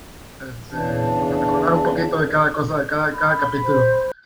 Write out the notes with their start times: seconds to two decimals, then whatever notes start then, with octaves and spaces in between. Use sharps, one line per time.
0.71 E2 C#3 E3 D4
3.14 B5
3.63 C5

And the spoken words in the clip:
este, pues a mejorar un poquito de cada cosa, de cada, cada capítulo,